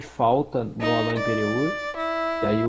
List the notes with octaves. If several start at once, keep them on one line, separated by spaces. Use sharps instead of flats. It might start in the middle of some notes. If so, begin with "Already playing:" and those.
D#4
D5
E4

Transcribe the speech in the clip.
falta no Alain Pereur. E aí o